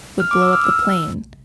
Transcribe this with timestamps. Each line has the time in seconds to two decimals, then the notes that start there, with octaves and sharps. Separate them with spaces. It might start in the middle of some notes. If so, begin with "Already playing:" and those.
0.20 F6
0.31 D6
0.42 E6
0.53 F6
0.64 E6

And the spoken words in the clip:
would blow up the plane